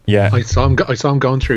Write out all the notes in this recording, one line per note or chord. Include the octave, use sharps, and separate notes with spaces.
A2
G#2
F2
F2